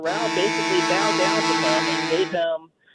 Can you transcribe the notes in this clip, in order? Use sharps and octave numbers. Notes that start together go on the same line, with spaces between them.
D#3 E3 A3